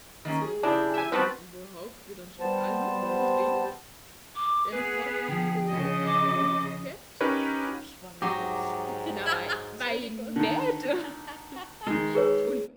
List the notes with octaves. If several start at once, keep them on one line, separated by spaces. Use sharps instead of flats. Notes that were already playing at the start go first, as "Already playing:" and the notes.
D#3 A#3 C#4
G#4
C#3 D4 E4 G4 G#4
E5 G#5
F3 G3 B3 C4 F#4 B4 C5 A5
G3 B3 C5 A5
D6
B3 G#4 B4
D3 F3 G5
C#3 D#5
D6
C#4 D#4 G4 A#4 B4 C#5
G#2 F#3 G4 D#5 C6
D3 D#3
D#3 G#3
G#4 B4 C#5